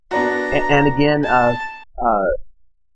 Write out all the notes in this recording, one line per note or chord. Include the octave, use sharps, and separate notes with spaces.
B3 D4 F#4 A#5
A5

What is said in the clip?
And, and again, uh, uh,